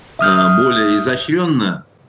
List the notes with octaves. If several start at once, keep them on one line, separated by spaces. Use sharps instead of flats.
E5 D#6 F6 G6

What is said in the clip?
э, более изощренно